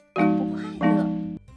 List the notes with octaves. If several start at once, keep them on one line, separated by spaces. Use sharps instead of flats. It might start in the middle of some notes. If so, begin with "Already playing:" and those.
F3 G#3 B3 D#4 F#4
F3 G#3 B3 D#4